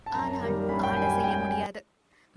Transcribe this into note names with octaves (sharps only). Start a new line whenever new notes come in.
A5
F#2 A#5
D#3 G3 A#3
F#2 B5
G5
D#3 G3 A#3 G#5
G#5
F#2 G5
G#5